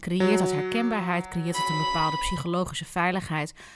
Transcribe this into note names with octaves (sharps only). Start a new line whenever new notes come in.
F#3
B5